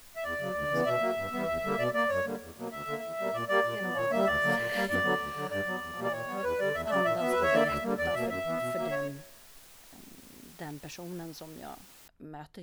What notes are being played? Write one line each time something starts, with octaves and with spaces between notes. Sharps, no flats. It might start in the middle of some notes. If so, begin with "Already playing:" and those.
E5
E2 D5
C#3 F#3
D2
C#3 E3 B3
B2 E5
F#3 A#3
G2
E3 G3 B3
E2
D3 G3 A#3
B2 D5
A#3 D5
F#2 C#5
D3 G3 A#3
E2
B2 F#3 A#3
D2 E5
D3 A#3
E2
B2 G3 A#3
A#2 D5
G3 A#3 D5
A#2
F#3 B3
A#2 C#5
G3 A#3 E5
D2 D5
D3 F#3 A#3
A#2
G3 A#3
F#2 D5
D3 F#3 B3
D2
D3 F#3
G2 D5
F#3 B3
E2
B2 G3 A#3
D5
A#2 C#5
G3 B3
E2 B4
D3 G3 D5
E2 E5
E5
C#3 F#3 D5
A#2 E5
F#3 B3
B4
E2
C#5
D3 A#3 D5
D2 E5
D3 G3 A#3
E2 D5
B2 A#3 E5
F#2 E5
E3 B3
B2
F#3 A#3
C#5